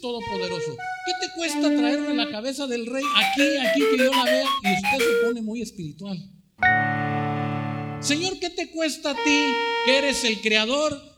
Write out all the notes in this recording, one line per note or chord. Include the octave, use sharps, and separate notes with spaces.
A#4
F#5
D4
D6
G5
C#5
E5
A4
C5
B5
D#5
C#6
F#5
G#5
A#4
A2 D3 F#5 A#6
A#4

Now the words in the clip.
todopoderoso. ¿Qué te cuesta traerme la cabeza del rey aquí, aquí, que yo la vea? Y usted se pone muy espiritual. Señor, ¿qué te cuesta a ti que eres el creador?